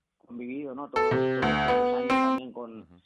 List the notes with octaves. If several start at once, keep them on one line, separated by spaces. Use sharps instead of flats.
A4
C3
D2
B3
C4